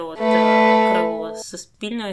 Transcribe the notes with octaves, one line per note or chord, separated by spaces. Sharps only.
A3 B4